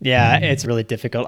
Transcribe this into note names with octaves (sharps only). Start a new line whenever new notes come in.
G#2 D3 D#3 F3